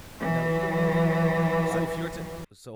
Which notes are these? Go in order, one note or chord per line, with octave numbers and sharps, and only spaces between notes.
E3 F#3